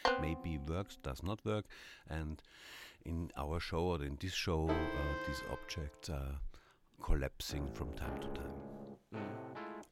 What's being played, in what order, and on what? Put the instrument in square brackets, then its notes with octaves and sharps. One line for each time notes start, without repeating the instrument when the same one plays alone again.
[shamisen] B3 C4
[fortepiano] D#3 E4 A4 [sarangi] C5
[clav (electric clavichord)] A1
C#2 A2 G3 G#3
A2 C3 A3 D#5 F#5
G#3 A3 E4 F4